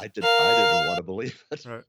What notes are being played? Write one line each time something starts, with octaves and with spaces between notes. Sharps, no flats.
A#4 F5